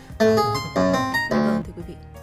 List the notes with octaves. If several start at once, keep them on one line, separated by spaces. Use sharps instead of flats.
A3
G#4
C6
F#2
C4
A#5
D2